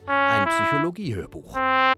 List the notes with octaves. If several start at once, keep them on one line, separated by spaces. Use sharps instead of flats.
C#4
E4
C4